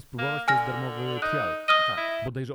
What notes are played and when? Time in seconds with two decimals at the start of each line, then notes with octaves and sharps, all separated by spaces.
0.19 A#3
0.48 D3 G#5 F6 A#6
1.22 D#4 F#6
1.68 D#5 D#6 F6 D#7
1.97 E4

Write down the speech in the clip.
spróbować, to jest darmowy trial. Tak. Bodajże